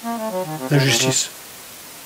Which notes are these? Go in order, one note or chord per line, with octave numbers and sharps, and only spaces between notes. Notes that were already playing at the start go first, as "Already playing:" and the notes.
A#3
A3
F#3
D#3
C3
C3
A#2
C3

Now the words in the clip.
La justice.